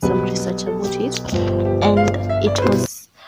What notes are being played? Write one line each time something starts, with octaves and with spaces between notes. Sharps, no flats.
B1 B2 G3 B3 B4
A4
G4
G1 G2 F3
G4
D5
F5
E5
D5
B4
B2 G3 B3 E4 C5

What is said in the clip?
some research about it and it was